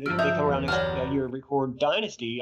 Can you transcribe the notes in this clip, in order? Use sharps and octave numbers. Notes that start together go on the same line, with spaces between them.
G2 F3 F#3 E6 F6 D7
E5 D#6 G6 F7
G1 E2
F#3 G3 F6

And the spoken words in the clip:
They, they, come around next uh, year and record Dynasty.